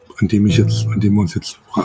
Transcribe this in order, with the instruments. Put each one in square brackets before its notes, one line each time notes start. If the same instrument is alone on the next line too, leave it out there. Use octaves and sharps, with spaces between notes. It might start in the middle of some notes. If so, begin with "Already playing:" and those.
[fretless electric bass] A2 C3 E3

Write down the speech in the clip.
an dem ich jetzt, an dem wir uns jetzt